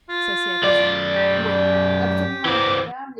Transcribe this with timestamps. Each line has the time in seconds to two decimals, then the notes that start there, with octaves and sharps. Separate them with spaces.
0.09 F4
0.63 F#2 D5
1.15 G4
2.45 E3 C4 D6